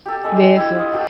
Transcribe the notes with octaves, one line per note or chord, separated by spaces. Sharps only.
G4 A4
G#3 D4 A4 E5
G4
E4 G4
F4 D#5
F#4 G4 A4